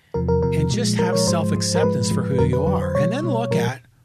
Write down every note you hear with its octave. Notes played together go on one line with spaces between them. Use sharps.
E2 C3 F3 A#4
A#4
E2 C3 F3 A#4
A#2 F3 G#3
A#2 F3 G#3 A#4
C#5
G#2 F3 G#3 C5
G#2 F3 G#3
A#4
G#2 F3 G#3 B4
G#2 F3 G#3
F2 D3 F#3 A#4
B4
F2 D3 F#3 B4
C5
B2 G3 C#5
B2 G3
A#2 F3 G#3 A#4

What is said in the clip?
and just have self acceptance for who you are, and then look at